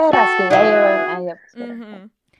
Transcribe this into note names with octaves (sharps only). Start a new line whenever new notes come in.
F#4 A4 G5 A5 C#6
E3 F#3 D#4 G#4 F5 F#5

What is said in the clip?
Que ya llevan. Ah, ya, pues.